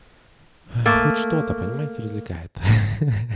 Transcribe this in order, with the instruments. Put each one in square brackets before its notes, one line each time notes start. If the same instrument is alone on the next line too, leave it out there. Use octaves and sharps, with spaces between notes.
[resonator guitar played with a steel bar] A3 A#3